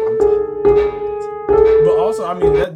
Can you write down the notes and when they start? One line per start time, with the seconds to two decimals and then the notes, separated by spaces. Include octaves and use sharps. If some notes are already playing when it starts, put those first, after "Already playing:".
Already playing: A4
0.20 G#4
0.65 G#4
1.49 G#4
1.53 A4
2.42 G#4